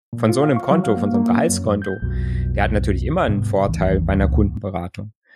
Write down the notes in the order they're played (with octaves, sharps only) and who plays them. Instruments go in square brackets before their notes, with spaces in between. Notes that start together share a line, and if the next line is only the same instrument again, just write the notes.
[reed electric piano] A#2
F4
F5
C#6
F#3
F5
A#3
A#3
C#4
F#2
G6
[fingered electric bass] B1 F2 B2
G#2 C3 G3 B3
D1 A1 E2 D#3
C#2 A#2 C#3 E3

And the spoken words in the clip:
von so einem Konto, von so einem Gehaltskonto, der hat natürlich immer einen Vorteil bei einer Kundenberatung.